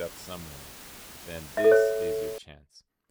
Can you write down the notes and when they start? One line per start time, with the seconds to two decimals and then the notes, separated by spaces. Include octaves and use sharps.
1.57 E5
1.64 A4
1.72 C#5